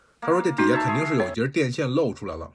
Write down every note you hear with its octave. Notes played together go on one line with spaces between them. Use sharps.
A#3
D#4 F#4 C5
C#5 E5 A5
G#4 C#6
C#5